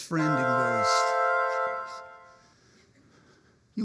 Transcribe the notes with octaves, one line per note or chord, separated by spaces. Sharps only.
A4 C5 E5 F5